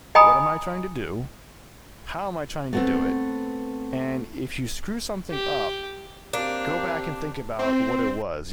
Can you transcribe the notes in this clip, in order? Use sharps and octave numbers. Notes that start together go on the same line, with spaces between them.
D#5 G5 G#5 A#5 B5 D#6
A3 B3 C4
G4
A#3 C4 D4 G4
C4 C5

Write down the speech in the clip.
what am I trying to do? How am I trying to do it? And if you screw something up, go back and think about what it was.